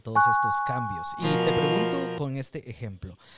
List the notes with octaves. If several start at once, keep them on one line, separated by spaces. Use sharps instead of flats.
G#5 C#6 F#6
B2 F3 A#4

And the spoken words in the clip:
todos estos cambios. Y te pregunto con este ejemplo.